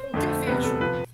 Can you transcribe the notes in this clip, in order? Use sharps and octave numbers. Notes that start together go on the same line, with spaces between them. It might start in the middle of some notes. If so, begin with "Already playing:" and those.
Already playing: C5
F2 D3 A3
E2 C3 G3 B3 B4
A4
C3 F3 B4